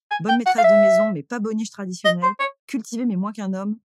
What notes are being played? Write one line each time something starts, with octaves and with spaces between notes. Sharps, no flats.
G#5
G5
F#5
F5
E5
D#5
C5
C#5